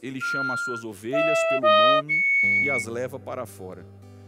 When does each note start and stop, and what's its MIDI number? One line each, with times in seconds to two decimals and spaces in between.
0.21 0.77 89
1.13 1.58 76
1.62 1.99 75
2.09 2.80 97